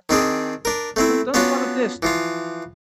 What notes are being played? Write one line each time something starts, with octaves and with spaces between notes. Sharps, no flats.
D#3 C4 D4 G#4
D4 A#4
A3 C4 E4
B3 C#4 D4 F4 F#4
E3 F3 F4